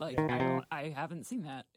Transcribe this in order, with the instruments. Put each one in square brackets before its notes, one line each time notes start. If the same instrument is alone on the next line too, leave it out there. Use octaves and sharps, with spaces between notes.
[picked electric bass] D#3
B2
C3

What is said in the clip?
Like, Yeah. I don't, I haven't seen that.